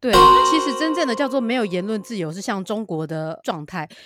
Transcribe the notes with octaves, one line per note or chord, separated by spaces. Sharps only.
C4 F#4 A#4 C5 A#5 B5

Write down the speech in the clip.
对，那其实真正的叫做没有言论自由，是像中国的状态。